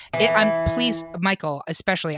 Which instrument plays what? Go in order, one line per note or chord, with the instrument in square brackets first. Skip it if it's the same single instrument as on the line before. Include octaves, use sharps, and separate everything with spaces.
[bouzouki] E3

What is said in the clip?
It, I'm please, Michael, especially.